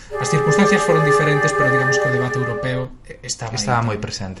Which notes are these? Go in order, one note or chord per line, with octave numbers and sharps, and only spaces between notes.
G4 G#4 D5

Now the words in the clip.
as circunstancias foron diferentes, pero digamos que o debate europeo eh, estaba estaba moi presente,